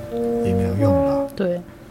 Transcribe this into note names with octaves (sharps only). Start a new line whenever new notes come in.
A#3
C#4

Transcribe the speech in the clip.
也没有用吧？对，